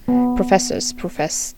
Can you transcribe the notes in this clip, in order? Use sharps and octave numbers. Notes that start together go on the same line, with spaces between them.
B3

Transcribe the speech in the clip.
Professors profess